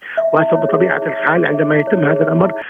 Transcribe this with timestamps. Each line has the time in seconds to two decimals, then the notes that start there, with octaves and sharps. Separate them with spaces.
0.17 E5
0.35 E4
0.52 C#5
0.69 G#4
0.86 E5
1.02 E4
1.20 C#5
1.36 G#4
1.54 E5
1.70 E4
1.87 C#5
2.04 G#4
2.21 E5
2.39 E4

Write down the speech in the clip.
وبطبيعه الحال عندما يتم هذا الأمر